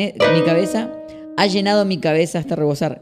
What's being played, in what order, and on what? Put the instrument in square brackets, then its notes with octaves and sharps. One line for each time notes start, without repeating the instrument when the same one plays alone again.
[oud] D#4 B4 D5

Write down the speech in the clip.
mi cabeza ha llenado mi cabeza hasta rebosar.